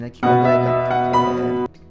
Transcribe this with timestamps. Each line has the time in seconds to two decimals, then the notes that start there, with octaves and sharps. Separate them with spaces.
0.23 B2 F#5
0.26 B3
0.45 E5
0.67 E5
0.91 F#5
1.13 B5